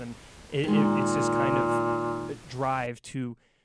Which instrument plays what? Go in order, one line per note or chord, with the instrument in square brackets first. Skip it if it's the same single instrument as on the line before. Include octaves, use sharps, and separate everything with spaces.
[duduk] A#2 [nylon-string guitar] D#3 G#3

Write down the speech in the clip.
And it, it, it's this kind of uh, drive to,